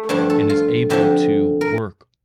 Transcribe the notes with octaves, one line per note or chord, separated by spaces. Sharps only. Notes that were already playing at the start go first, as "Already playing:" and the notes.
Already playing: A3
G2 D3 F3 D4
A4
F4
F2 D3 F3 G4
A#4